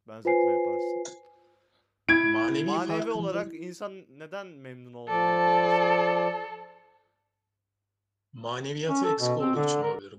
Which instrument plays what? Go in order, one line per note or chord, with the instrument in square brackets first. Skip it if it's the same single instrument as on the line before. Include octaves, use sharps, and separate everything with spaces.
[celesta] F4 B4 C5 G#5 C7
[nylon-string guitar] E4 [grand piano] G#6 D7
[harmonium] F3 D5 [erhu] A4
[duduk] C#4
A4
B2
C4
D3
A#4